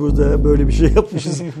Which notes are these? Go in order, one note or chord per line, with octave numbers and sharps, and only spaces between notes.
G#1